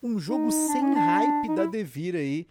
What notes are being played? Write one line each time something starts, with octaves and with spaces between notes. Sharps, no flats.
D#4
D4
C#4
D4
D#4
E4